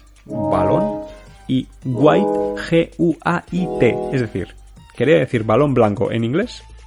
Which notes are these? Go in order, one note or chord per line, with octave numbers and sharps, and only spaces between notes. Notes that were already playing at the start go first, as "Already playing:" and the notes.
C#3 G#3 D#4 G#4
E3 G#3 D#4 G#4 B4
E3 G#3 B3 D#4 F#4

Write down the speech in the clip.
balón, y White, G-U-A-I-T. Es decir, quería decir balón blanco en inglés